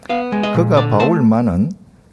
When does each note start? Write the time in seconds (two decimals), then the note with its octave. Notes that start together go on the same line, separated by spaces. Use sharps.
0.09 B3 F5
0.32 G#3
0.43 D#5
0.54 A#2
0.77 D3 D5
0.99 A3 C5